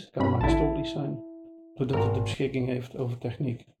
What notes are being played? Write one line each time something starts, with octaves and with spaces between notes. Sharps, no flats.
G2 C#4 B5
A1 D3 E4 A5
G#1 A#4